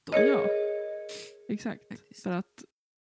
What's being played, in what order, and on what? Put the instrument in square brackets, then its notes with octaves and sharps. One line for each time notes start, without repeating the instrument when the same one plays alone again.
[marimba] G#4 A#4 C#5 D#5